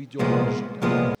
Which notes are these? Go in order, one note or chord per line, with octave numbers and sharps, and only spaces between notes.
C2 A#2 F3 G#3 B3
C2 A#2 F3 G#3 B3